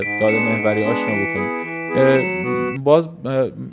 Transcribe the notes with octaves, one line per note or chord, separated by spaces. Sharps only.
G#2 B6 D7
G#3 B3 D4 C#7 E7
G#2
G#3 B3 D4
E3 B6 D7
B3 E4 G#4
E3
B3 E4 G#4
F#3 C#7 E7
B3 F#4